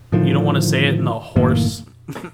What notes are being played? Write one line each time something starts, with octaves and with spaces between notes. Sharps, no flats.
A2 D3 D#3 F3
F#1 A2 D#3 A#3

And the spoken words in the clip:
You don't want to say it in the horse